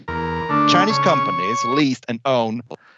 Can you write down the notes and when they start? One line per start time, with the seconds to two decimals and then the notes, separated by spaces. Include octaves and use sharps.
0.08 E2 A#4
0.49 D3 A3 D4
0.89 C#3 C#5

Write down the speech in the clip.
Chinese companies leased and own